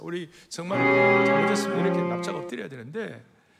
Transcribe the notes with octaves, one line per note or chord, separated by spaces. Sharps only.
B2 E3 G#3 C#4 G4 G#4
F3